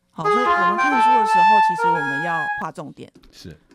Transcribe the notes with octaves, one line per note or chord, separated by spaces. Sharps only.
G#4
F4
G5
A4
A5
A#4
G#5